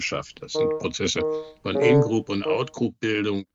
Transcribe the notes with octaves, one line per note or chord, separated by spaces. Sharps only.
D#3
D#3
C#3
D3
D#3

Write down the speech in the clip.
schafft. Das sind Prozesse von In-Group- und Out-Group-Bildung.